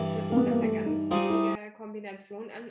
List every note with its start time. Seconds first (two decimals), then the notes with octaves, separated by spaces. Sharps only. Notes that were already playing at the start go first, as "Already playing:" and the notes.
Already playing: G2 E3 G3
0.32 A#3
0.37 B3
0.50 A#3
0.62 A3
0.86 D#4
1.11 G3 C4 D#4 F4 G#4
1.30 E4